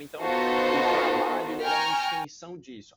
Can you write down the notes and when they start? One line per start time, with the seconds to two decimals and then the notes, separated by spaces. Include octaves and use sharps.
0.20 B3 D#4 F4 F#4 A4 C5
1.62 G5 G#5 A#5 C#6 F6